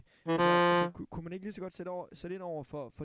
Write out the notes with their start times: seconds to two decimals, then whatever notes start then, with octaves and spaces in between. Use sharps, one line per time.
0.28 E3
0.38 F3